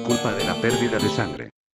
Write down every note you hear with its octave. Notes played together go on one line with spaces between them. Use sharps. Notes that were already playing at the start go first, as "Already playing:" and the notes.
Already playing: A#2
D4 F#5 G#5
A3 G5 A5
C3 G#5 A#5
C3 A5 B5